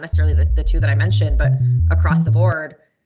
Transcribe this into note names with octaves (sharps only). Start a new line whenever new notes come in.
E2
D#2
A#1
F1
G#2
G#2
A1
C3
B2
E2
E3
A2